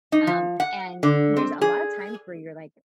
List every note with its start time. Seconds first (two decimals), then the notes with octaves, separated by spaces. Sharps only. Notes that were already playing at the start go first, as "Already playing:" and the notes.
0.12 D#4
0.27 F3
0.60 F#5
1.03 D3
1.37 C4
1.62 G#4